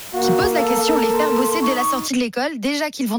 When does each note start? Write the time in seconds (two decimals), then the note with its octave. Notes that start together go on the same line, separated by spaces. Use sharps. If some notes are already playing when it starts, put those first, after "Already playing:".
0.13 A#3 F#4 F5
0.57 A4
1.14 C6
1.61 D#4 C#6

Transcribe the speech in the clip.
qui pose la question, les faire bosser dès la sortie de l'école, déjà qu'ils vont